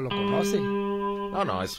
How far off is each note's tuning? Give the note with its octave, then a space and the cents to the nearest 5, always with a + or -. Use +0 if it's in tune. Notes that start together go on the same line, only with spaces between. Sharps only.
G3 +40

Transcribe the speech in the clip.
lo conoce. No, no, es